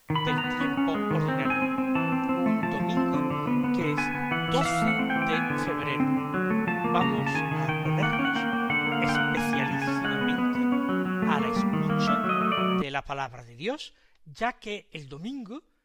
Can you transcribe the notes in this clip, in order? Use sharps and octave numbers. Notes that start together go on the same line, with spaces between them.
D#3
B5
B3
A#5
B3
C#4
C#4
G#3
D#3
C4
C4
G#5
C4
C4
E3 A5
C4
C4
A3
F3 A5
F3
C4
D3
D3
B3
B3
D3
B3 G#5
B3
E3 F#5
E3
E5
E3 F5
A3
F#5
C4
G5
E3
G5
B3 G#5
D3
D3
D3
C4
D3
F#3
A3
F3 A5
A#3
C#3 A#5
C#3
A5
D#3 G#5
D#3
D#3 G5
D#3
A#3 F#5
G5
C#4
F#5
A#3 G5
A#3
D3 F#5
A#3
F5
D3
G5
F#5
A#3
A#3 G#5
C#3 G#5
A5
C#3
G#5
C#4
G#3 F#5
B3
B3
B3
C#4
F#3
F#3
A3
A#3
G3
D#3
A#3
A3 E5
F#3
D#5
A3
D5
F#3